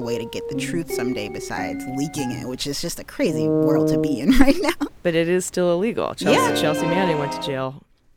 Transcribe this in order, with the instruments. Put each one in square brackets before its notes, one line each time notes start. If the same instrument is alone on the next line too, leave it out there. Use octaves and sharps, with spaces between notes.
[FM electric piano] A#4
C#3 C4
F#4 G4 C#7
F3 C#4 F#5 C7
B2 G#5
[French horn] D#3
[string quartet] A2 F4 F5 [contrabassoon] D3 [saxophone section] F#4 A#4 D5 [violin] C5
[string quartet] F2 C4 A#5 [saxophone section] D#4 G#4 E5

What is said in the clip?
way to get the truth someday besides leaking it, which is just a crazy world to be in right now. But it is still illegal. Chelsea, Yeah. Chelsea Manning went to jail